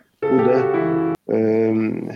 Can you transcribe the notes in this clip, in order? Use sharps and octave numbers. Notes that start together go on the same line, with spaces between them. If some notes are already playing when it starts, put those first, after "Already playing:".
C#3 A4
C#3 G4
C#3 F#4
E3 E4
C#3